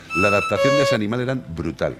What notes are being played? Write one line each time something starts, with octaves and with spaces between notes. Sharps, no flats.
E6
C#5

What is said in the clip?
la adaptación de ese animal eran brutal.